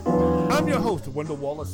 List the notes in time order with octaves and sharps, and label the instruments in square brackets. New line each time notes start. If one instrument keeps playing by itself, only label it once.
[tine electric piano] E3 F#3 B3 D4 F4